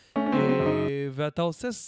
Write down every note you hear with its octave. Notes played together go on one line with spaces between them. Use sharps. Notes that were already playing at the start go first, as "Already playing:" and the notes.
A3 C#4
C#4
C4
F#3
C4
F#2
D#4